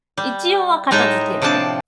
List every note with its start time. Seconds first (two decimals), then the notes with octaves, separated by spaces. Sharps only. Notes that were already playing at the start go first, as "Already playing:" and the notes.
0.17 G3
0.91 A2 G#3 D#4 E5 A5 A#5
1.42 C3 F3 C4 D4 A5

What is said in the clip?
一応は片付けるね。